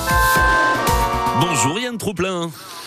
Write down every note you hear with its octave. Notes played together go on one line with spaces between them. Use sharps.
C5 A5
F#3 A#3 A#5 D6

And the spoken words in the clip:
Bonjour Yann Trouplin.